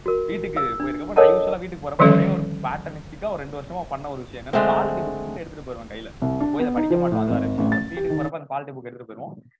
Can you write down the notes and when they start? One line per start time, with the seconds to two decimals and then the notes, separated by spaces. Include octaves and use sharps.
0.06 F#4 A#4
0.56 F5 E6
0.80 D4
1.16 A4 A#4 C#5 D#5 F#5 A5
1.99 D3 D#3 F3 G3 C#4 A4
4.53 D3 G#3 A3 C4
6.22 C2
6.40 D4
6.60 B3
6.77 D#4
6.90 F3
7.12 A2
7.30 G#1
7.58 A1
7.72 A6
7.97 G4
8.10 D#3